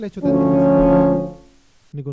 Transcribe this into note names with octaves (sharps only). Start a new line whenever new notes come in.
D2 F3 C#4